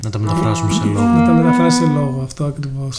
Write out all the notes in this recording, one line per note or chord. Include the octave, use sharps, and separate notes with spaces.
E3
A#3
B3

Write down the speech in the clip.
Να τα μεταφράσουμε σε λόγο. Να τα μεταφράσει σε λόγο, αυτό ακριβώς.